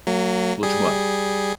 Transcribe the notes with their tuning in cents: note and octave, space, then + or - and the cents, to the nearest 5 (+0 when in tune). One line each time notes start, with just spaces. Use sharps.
F#3 +0 A#3 -40
G3 +0 G#4 +0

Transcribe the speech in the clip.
no último ano.